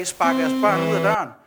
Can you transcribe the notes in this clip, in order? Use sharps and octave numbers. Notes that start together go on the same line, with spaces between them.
C4
E3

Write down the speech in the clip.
I sparker jeres børn ud af døren